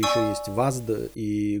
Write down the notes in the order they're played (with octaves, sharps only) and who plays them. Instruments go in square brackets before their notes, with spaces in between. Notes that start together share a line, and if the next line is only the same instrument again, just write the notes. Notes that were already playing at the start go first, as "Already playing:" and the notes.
[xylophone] D5 G#5 C#6 E6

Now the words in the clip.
еще есть Vazd и